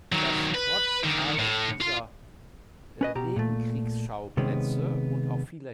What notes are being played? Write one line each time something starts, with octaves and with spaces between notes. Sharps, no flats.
D#3 F#3
B4
D3 D#3
A2
F4 C6
C#4 B4 D#5
B2 G4 A#5
A#2 A3
C3 D#3 G#3 B3 C#4